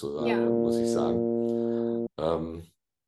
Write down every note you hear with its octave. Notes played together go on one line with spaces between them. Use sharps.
A#2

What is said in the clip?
so sagen, Ja. muss ich sagen. Ähm,